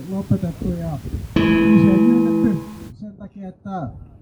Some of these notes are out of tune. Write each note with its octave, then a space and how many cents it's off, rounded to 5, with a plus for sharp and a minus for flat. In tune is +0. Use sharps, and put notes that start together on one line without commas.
E3 +0 G#3 +45